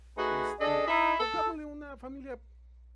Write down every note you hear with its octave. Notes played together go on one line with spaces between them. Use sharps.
A3 D#4 F#4 G#4 B4
D4 G#4 A4 D5 D#5
D#4 E4
A4